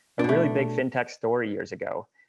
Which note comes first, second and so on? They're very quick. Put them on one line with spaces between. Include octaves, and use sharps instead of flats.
D4 B2 A3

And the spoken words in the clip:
a really big fintech story years ago.